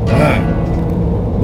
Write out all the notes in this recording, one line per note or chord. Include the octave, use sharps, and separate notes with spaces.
E3 A#3 C#4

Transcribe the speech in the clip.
はい。